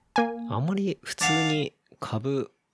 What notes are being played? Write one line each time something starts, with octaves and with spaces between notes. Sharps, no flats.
A#3 G#5
D4 F5 F#5